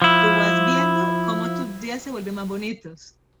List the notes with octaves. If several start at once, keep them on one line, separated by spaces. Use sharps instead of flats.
F3 E4